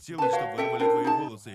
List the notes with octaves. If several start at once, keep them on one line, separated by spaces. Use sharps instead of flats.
B4 A5
F#4 C#5 F5
A4 E5 G5
D4 E4 A#4 C5
D#4 G#4 A5